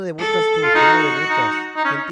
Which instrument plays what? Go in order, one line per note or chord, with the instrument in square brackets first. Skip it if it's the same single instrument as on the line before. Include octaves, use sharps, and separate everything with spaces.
[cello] A4
[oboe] F4
[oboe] D#4 [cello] F#4
[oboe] D#4
D#4
C#4